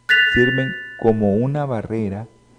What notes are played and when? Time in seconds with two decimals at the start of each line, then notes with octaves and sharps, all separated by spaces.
0.09 F#6 A6 B6 F7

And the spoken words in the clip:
sirven como una barrera